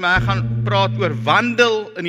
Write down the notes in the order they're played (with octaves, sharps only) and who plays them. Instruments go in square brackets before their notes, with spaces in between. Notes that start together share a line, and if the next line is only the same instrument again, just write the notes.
[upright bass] A#2 A3